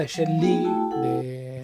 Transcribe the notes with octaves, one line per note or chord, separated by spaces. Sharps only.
F#3 F5
A#3 B3 D#4 F4 G#4 G5
A3 E4 F#4 G5 A5
E4 A4 F#5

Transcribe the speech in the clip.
de Jet Li, de